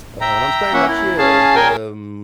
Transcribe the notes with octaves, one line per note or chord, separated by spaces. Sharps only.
E5 G5 A#5
A#3 C#4 E5 F#5
E4
C#4 G#4 F5 A5
A#4 G5 G#5